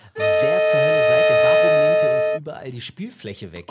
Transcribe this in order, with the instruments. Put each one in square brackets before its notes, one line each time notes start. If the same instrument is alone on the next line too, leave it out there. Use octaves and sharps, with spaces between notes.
[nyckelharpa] A4 D#5